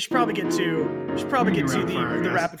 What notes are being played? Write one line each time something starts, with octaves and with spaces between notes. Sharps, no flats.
E3 G#3 B3 D#4
E3 G#3 B3 D#4
F#2 C#3 F#3 A#3 D#4
F#2 C#3 F#3 A#3 D#4
F2 C#3 E3 A3
F2 C#3 E3 A3
C#3 F3 A#3 D#4